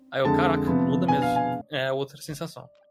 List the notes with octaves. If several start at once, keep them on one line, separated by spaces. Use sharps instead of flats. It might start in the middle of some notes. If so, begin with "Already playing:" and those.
F2 D3 G#3 A5
C3 F3 B3
B2 B3 D4 G#5
F5
G#5